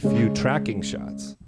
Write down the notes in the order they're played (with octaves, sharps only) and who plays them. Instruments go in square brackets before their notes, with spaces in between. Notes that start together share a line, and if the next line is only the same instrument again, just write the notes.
[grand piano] C#3 G#3 C#4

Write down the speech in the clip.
few tracking shots.